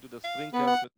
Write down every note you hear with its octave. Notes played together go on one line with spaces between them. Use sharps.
F5
B3 B4
F#5